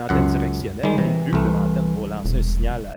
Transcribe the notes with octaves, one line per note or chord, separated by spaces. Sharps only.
C#2 F#2 F#5
D#3 G3 G#3
C3 E3
C2 A3
E1